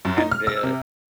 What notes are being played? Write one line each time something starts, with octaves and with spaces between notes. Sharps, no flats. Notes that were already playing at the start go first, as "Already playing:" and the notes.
F#2
D#4
F6
E6
C3